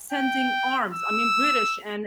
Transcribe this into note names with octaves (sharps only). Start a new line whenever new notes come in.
G5
E6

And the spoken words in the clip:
sending arms. I mean, British and